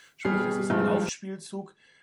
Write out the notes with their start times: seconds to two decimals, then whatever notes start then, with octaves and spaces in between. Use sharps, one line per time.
0.25 B2 G3 G#4 F6 C7
0.70 G2 F3 G#3